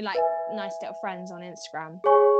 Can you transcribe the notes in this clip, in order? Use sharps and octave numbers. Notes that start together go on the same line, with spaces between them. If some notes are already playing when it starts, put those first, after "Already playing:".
B4 E5 G#5
G#4 C#5 G#5 C#6